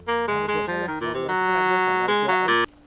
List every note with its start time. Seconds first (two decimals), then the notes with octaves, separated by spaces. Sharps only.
0.08 A#3
0.28 G#3
0.48 G#3
0.67 F3
0.88 D#3
1.01 A#2
1.14 C3
1.29 F#3
2.08 G#3
2.28 F#3
2.48 A#2